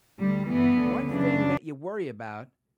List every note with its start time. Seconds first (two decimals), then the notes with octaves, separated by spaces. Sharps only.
0.19 D2 D3 G3
0.49 G2 E3 B3
0.79 D2 D3
1.09 F#2 C#3 E3 D4